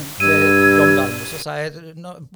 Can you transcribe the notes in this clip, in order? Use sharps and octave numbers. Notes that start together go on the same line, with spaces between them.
G2 E6 G#6 D#7